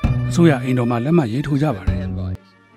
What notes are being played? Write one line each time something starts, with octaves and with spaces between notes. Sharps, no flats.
A2
B2
F#2